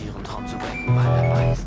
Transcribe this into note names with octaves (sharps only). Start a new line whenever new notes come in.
B3
D7
B2
E2
C#7
D#7